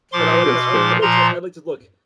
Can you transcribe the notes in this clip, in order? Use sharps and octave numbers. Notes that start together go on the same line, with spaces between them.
A#2 F3 C6 D6
B2
A#2 F3
A#2 F3 A#5 C6